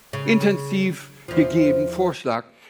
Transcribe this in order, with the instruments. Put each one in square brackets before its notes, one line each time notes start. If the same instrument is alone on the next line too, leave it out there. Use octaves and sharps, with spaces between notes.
[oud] C#3
E2 F3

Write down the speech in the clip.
intensiv gegeben, Vorschlag.